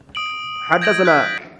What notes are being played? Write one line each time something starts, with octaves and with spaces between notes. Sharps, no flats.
D#6 D7 F#7
G6 G#6 A#6 D7 F#7
F#6 B6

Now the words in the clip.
حدثنا